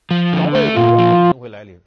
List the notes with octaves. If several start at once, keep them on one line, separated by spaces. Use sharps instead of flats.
F3
D3
A3
A#2 F4
F3